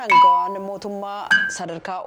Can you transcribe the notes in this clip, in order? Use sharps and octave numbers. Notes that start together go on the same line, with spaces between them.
B5 C#7
G6 G#6 F#7